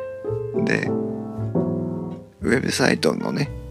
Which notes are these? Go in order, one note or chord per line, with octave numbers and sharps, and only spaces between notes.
G#4 A4
A2 G3 A3
C2 A2 A4
E2 G#2 E3 F#3